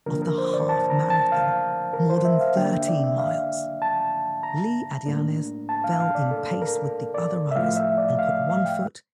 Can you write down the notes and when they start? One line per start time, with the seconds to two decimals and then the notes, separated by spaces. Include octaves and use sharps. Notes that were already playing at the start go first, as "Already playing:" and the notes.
0.06 D3 F3 A#3 D4 A#4
0.22 A#4
0.38 C5
0.54 D5
0.69 A5
0.90 A#5
1.10 A5
1.32 F5
1.93 A#4
2.10 C5
2.25 E5
2.41 F5
2.56 D3 G3 A#3 D4 G5
2.73 E5
2.88 D5
3.03 E5
3.18 F5
3.82 A5
4.43 A#5
5.06 A2 G3 A#3 D4
5.69 A5
5.84 F5
6.00 F5
6.15 D5
6.31 A4
6.62 A#4
7.14 D5
7.51 E5
7.56 A2 F3 A3 F5
7.76 E5
7.98 D5
8.19 F5
8.50 F5
8.65 G5